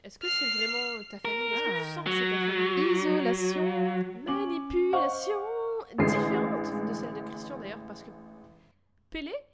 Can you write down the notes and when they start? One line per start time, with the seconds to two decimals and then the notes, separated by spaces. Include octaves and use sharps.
0.22 F6 C7
1.25 A#4
2.07 F#3
4.27 C#4 D6 F#7
4.93 C5 D#5 F5 F#5 C#6
5.98 A1 D3 G#3 C7